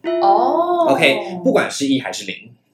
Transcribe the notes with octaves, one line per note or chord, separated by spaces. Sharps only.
E4 F4 E5